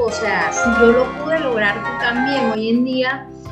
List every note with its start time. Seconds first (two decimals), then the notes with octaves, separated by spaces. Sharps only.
0.08 D#4 G4 A#4
0.25 G#4
0.41 D#5 G5
0.56 C4 F5
0.72 F4 A#4 C#5
0.88 G4
1.04 A#4 C#5
1.20 G4
1.36 A#4 D#5 G5
1.52 D#4
1.68 G#4 C#5 F5
1.85 C#4 A#5
2.00 F4 A#4 G#5
2.16 G#4 G5
2.32 C5 D#5 G#5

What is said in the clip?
O sea, si yo lo pude lograr, tú también. Hoy en día